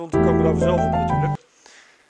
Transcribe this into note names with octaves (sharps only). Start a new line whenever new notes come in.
E1 E2 B2 A3 E4 G4
C5 E5
E5 G5
F5 A5
G1 D3 G5 B5